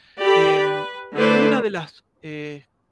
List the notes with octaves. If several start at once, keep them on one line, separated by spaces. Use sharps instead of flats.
G4 A4 D5 G5 B5
B4
D3 A3 E4 B4 C5 D5